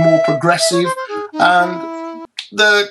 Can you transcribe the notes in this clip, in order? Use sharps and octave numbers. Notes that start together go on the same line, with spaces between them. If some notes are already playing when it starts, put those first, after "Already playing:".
Already playing: E5
E5
C#5
C5
C5
G#4
D#4
E4